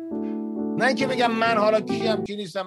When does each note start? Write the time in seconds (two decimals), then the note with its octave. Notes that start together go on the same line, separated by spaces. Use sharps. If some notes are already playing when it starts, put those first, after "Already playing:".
Already playing: E4
0.11 A3 D4 F#4
0.55 A3 D4 F#4
1.01 C3 F#3 B3 A4
1.45 C3 F#3 B3
1.89 A2 E3 A3 G4
2.00 G4
2.05 F#4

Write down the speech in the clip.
نه اینکه بگم من حالا کیم کی نیستم.